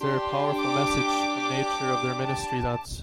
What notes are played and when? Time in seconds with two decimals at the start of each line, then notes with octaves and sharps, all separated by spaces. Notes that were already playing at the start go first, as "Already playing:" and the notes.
Already playing: D4 G4 C6
0.54 D6
1.39 D6
2.23 A5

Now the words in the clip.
their powerful message and nature of their ministry that's